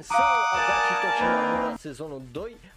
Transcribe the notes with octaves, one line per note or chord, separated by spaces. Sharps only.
F5 F#5 A#5 D6 D#6
A#4 D5 G#5 A5
A#3 C4 D#4 B4